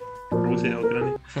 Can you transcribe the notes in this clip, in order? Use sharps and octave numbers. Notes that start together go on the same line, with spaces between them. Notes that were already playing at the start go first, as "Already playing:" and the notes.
Already playing: B4
A#2 F3 A#3
A#4
G#4